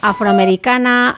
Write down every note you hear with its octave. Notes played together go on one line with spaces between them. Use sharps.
B5
F5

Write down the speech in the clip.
afroamericana,